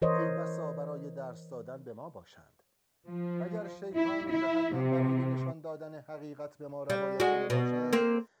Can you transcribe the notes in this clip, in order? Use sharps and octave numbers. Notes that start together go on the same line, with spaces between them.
E3 A#4 C5 C#5 D#5
F3
E4
E4
C3
G3
G#3 F#4
B2
A#3 C4